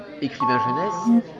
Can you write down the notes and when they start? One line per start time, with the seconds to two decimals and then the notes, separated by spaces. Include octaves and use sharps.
0.40 A5 C#6
1.05 A#3